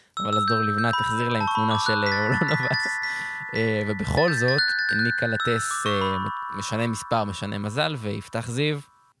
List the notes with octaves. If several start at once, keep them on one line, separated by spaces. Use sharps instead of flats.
E6
E6
G6
G6
B5
A5
C#6
B5
D6
F#6
B6
A6
B6
A6
B6
A6
A6
B6
B6
B6
A6
G6
A6
A6
F#6
G6
A6
G6
F#6
E6
D6
C#6
B5